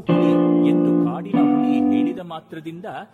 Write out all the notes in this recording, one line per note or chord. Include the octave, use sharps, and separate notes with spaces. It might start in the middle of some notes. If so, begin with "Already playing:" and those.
F3 A#3 B3 D4 C5
B3 D4 F5 F#5